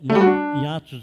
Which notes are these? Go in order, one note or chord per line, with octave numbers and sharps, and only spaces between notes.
A3
G3
F#4
D4